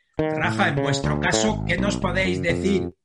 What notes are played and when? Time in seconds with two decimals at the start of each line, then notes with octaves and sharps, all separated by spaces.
0.19 D#3
0.44 A2
0.77 C#3
1.04 D2
1.33 A2
1.48 G#1
1.78 B1
2.02 G1
2.25 F#2
2.49 F2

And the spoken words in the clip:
Rafa, en vuestro caso, ¿qué nos podéis decir?